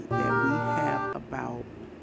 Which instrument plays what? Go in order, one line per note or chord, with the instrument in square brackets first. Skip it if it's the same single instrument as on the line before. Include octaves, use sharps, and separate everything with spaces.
[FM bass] A#2 [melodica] G4
[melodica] A#4
D4
D4
G4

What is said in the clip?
that we have about